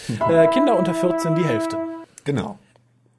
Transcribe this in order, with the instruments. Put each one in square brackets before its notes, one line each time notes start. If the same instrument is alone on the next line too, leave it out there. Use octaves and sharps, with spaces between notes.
[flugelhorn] E4 [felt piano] E5 B5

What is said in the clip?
äh, Kinder unter 14 die Hälfte. Genau.